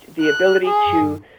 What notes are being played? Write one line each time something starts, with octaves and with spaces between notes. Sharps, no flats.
F#6
G#4